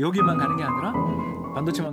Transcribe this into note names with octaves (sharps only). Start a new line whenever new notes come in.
F#1 E2 C3 E3 D#6
D6
C6
F1 E2 C3 E3 G#3 B5
C6
C#6
D3 G3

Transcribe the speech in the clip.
여기만 가는 게 아니라 반도체만